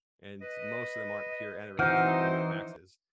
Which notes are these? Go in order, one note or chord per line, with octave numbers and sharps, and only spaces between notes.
B4 D#5
E3 C4 D#4 F#4 C5 F#5 F6 G6